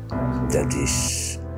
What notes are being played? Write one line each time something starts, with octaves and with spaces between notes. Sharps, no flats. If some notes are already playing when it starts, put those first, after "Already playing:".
C2 B2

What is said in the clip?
Dat is